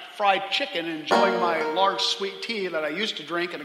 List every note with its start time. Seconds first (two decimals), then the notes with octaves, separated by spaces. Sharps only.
1.11 F#3 A#3 E4 A#4 D5
1.61 A#4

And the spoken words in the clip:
fried chicken and enjoying my large sweet tea that I used to drink in a